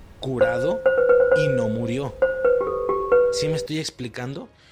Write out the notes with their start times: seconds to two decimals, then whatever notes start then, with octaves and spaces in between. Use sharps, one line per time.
0.41 C5
0.86 C5
0.98 B4
1.09 B4
1.20 C5
1.32 C5
2.22 C5
2.45 B4
2.61 G4
2.67 A4
2.89 G4
3.12 B4